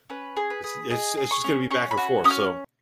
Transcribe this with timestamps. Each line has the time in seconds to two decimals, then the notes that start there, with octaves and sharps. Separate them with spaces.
0.10 C#4 B4
0.37 G#4
0.50 B4
0.64 G#4
0.90 G#4 D#5
1.17 G#4
1.31 C#6
1.44 C#4
1.71 C#4 C#6
1.91 B5
1.97 F#4
2.24 C#4 D#6
2.31 F6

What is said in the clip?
It's it's it's just going to be back and forth. So